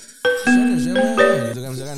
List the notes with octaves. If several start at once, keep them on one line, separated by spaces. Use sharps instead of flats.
B4
B3
A#3 C5
G4 B4 C#5 D5